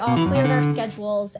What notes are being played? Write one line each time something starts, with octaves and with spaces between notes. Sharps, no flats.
B2
E3
F#2
C3
D3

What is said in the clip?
all cleared our schedules